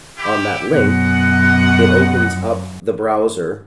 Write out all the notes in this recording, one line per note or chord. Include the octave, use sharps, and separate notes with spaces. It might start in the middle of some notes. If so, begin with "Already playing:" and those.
E4 G4
F#2 B2 D#5 F#5